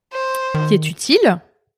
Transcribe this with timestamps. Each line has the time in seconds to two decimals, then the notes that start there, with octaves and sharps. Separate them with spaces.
0.13 C5
0.54 D#3